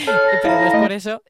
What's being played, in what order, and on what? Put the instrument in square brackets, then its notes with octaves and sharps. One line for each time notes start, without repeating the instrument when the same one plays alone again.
[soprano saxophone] A4 [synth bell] C#5 [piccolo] F6
[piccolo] A#6
[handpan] E4 [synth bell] F5 A#5
[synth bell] A3 [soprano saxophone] D#5